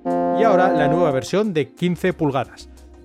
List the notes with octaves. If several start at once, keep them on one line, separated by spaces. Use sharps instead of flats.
F2 F3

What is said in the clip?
y ahora la nueva versión de 15 pulgadas.